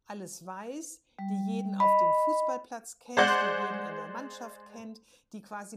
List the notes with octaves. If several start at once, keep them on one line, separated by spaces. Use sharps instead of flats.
G3
D#5 B5
G#3 C5 D5 F#5 G6